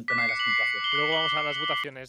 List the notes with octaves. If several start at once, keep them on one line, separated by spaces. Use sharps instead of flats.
D6 F#6 B6
C7
C#7
F#7
G7
D6 F#6 F#7
F#7